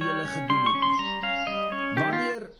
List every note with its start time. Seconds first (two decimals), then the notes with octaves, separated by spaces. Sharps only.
0.01 G3 C#5
0.25 C#4
0.49 G3 C6
0.66 C#6
0.75 C#4
0.82 C6
0.99 G3 A#5
1.23 C#4 F5
1.47 G3 D#5
1.72 C#4 C#5
1.96 D#3 G4
2.13 F4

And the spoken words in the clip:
julle gedoen het nie. Wanneer